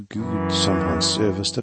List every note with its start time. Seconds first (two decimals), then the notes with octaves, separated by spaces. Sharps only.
0.19 F#2 E3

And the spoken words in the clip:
Gud som hans øverste